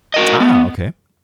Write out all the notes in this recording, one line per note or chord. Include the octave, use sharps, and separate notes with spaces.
F#4 A#4 D#5
B3